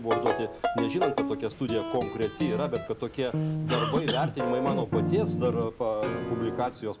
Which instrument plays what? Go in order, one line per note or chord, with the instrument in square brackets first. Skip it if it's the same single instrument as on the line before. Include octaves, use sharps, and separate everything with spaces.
[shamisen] F4 G#4 D5
E3 F#3 G#4
E5 F5
C#4 E4
G#4 A4 F5
C#4
[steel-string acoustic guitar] E4
G4
G4
F3
E5
[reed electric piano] D#3
A4 B4 C5 F5
G2 D#3 F3 A#3 D4 F4
[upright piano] F1 C#3 [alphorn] A#2 [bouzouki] F3 F#3 B4 [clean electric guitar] F#4 D#5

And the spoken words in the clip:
buvo užduoti, nežinant, kad tokia studija konkreti yra, bet kad tokie darbai, vertinimai mano paties dar publikacijos